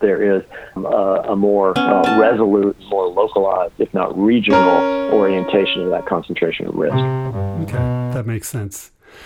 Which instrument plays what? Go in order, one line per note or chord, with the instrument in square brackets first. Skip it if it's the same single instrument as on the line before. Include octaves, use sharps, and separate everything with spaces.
[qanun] B3 C#4
C#4 A5
[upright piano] C#4 A#4
[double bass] C3
G2
B2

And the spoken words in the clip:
there is uh, a more uh, resolute, more localized, if not regional, orientation of that concentration of risk. Okay, that makes sense.